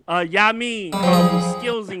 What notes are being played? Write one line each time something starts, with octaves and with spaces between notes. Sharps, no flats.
G3
F3
G#4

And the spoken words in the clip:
uh Yamin calls me Skillsington.